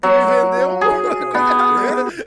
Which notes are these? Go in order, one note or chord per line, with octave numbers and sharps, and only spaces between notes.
F#3
G#4
B3